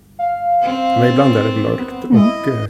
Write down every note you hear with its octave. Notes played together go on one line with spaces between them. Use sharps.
F5
C4
A6
B3
E4 D#5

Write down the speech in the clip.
men ibland är det mörkt mm. och mm.